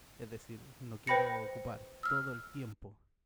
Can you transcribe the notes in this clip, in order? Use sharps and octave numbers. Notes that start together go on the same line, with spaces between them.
B4 C5 G5 B5 A#6 C#7
E6 F6